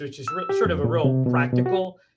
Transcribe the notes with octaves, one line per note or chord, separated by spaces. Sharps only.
E6
G4
F2
A#2
C3
B2
B2
F#4